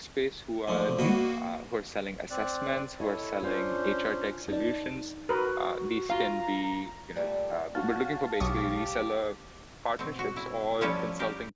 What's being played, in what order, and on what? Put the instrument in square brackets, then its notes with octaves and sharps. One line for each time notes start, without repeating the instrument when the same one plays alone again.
[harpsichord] D3 F3 A3
[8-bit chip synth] A#3 F#4 [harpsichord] B4 D#5 F#5
[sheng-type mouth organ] C4 D5 F#6
[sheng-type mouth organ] E4 A4 C#5 [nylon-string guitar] D#5
[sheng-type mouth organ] C#4 D4 C5 [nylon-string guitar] F4
[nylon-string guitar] D#4 D5 [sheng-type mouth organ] A5
[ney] F#4 [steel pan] A#4 B4
[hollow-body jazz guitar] F4 F5 [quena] A#5
[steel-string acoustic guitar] A#2 G3 A3
[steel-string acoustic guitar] C#4 [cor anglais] F#4 [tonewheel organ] F5 A5
[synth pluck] B1 C#6 D#6 [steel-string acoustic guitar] C#3 [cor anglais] G4
[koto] B2 C4
F#4
E4
F3 G3 C#4 E4 A4 B4
G4 A#4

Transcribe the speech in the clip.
space who are mm-hmm. uh, who are selling assessments, who are selling HR tech solutions. Uh, these can be, you know, uh, we're looking for basically reseller partnerships or consulting